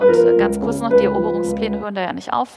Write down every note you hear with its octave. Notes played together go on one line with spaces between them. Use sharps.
B4
F3 A#4
C#2
C#3
C#2 B4
F3
C#2